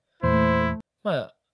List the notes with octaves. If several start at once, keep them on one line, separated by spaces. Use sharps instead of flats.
E2 A#2 A3 E4 C5